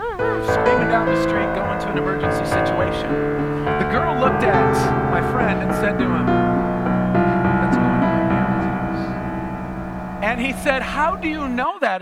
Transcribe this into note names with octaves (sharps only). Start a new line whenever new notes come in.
A2 B4
A1 B4
A4
B4
E3 B4
E3 C5
A1
A1
D3
A1
A1
A1
D3
D3
D2
D2
E1
G4
C3 A4
D2
D2
B1
B1
B2
B2 F4
B2
B1
C2 F4
C2
B2
B2 E4
C2
C2